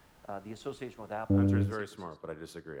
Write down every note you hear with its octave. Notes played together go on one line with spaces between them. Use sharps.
G2